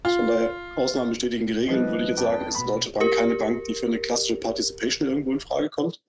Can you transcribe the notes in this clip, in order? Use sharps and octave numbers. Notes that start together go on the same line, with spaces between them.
F4
D#3 F3 G3 B4 D#5
F2 G5 A5
B2 B3 B5
G4 A#4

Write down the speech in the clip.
Von daher, Ausnahmen bestätigen die Regeln, würde ich jetzt sagen, ist die Deutsche Bank keine Bank, die für eine klassische Participation irgendwo in Frage kommt.